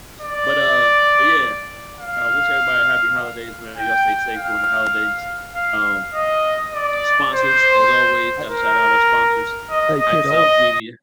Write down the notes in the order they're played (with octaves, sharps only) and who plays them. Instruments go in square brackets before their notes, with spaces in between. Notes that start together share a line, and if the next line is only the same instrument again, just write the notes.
[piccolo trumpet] D5
F5
G5
F5
F5
D#5
D5
C5
A#4
D#5
D#5
D#5